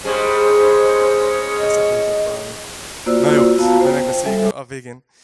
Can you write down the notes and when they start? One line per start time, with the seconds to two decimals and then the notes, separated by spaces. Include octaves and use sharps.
0.05 G#2 G3 G#3 C#4 G#4 C5 C#5
1.59 D#5
3.06 A#3 F4 F#4 C5 D5 E6
3.58 B3 F4 F#4 F5 A5 A#5
3.80 C5 G5
4.26 G3 A4 E5 G#5